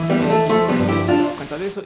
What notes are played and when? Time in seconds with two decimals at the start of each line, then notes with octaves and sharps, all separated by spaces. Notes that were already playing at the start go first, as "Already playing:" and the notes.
Already playing: E3
0.10 G3 B3
0.20 F2
0.30 A3
0.49 F3 A3
0.69 G3 B3
0.79 G2
0.89 E4 G4
1.08 D4 F4